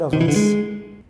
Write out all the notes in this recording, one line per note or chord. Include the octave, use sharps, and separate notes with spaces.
D#3
E3
D3
G#3